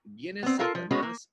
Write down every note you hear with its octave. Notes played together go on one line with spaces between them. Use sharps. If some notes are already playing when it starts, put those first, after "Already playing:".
B3 C4
F4 A4 A#4 F5 A5
F3
G#3 B3 C#4 F#4 C#5
A#3